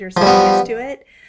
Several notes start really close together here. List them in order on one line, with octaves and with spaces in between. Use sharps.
F3 G3 B3